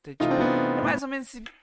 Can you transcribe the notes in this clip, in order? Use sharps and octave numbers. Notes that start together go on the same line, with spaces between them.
C3 E3 A3 D#4 F4
C4 D4
B3
A2